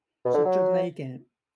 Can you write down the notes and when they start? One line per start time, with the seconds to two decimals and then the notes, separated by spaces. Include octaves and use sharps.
0.24 B2
0.34 D3
0.44 F#3